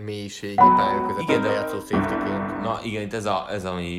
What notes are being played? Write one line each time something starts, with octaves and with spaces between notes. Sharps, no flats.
C#2 F#3 B3 F#5 B5
C4 D#4 A#4
G1 C2 G2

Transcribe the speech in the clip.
mélységi pálya között Igen, de- játszó safetyként. Na igen, itt ez a, ez a